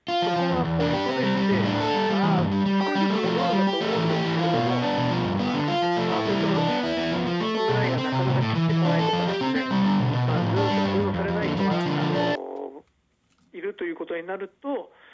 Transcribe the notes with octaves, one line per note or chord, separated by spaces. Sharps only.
F4
F3
F3
E2
E2
D4
G4
C4
G3
G3
A2
D4
A4
G3
G3
E3
G2
G3
G3
G4
G3
A3
F3
F4
G3
G4
A3
E3
G4
E3
F4
B2
B3
D4
B2
F3
G2
B3
D3
F4
F3
A3
E4
G3
E3
D4
B3
E4
B3
F3
F3
A3
A4
B2
C4
C4
C3
A2
A2
E3
E3
D4
A4
F3
G4
C4
C4
G3
D3
B2
B2
F3
A2
D4
G3
G2
G2
F2
F2
D3
G3
F3
D3
F3
D4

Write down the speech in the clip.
そこがポイントでして、まあ、少しずつ戻るんだと思うんですけれども、まあ、10%ぐらいがなかなか切ってこないとかですね、まあ、ずっと雇用されない人が、あのー、いるということになると、